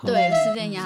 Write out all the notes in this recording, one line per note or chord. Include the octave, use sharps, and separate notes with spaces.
F5
E5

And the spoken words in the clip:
对，有时间压力。